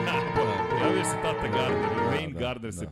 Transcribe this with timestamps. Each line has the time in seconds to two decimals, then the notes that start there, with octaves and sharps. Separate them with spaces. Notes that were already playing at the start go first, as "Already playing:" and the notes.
Already playing: A#1 A2 F3 A#4
0.13 A#4
0.36 A4
0.58 A4
0.70 A#4
0.80 A#1 G#2 D#3 F#3 A4
1.24 A4
1.39 A4
1.53 A#4
1.68 E2 C3 D#3 F#3 G#4
1.83 A4
1.98 A#4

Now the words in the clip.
Da. pojavio se tata Da, Gardner, da, Wayne da, Gardner se da.